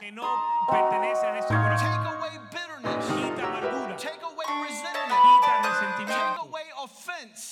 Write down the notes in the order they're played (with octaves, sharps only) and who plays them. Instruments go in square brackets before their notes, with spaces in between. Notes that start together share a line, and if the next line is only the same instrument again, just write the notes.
[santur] A5 C6 D#6 [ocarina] A#5
[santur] C4 F#4 [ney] D#5
[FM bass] A2 [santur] D#4 C#5 F5 [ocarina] C6
[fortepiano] A1 G2 A#2 E3 D#4
G#2 C3 D#3 D#6
F4 A4 D#5 A#5
F#4 G4 C#5 A#5 E6
F#4 G4 A#4 B4 E5
[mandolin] D4 C#6
C#5 D#5 E5 A5
B3 B4 D5
B4 D5 A5
D4 C5 D#6 F#6
D#4 C5 D#5 G5